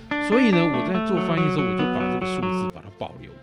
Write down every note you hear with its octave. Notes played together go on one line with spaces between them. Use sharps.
D4
D4
D4
A3
A3
F#3
F#3
F#3
B3
F#3
F#3
F#3